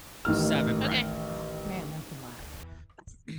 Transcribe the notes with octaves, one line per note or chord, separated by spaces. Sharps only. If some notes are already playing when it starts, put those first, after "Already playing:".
A1 D#3 F6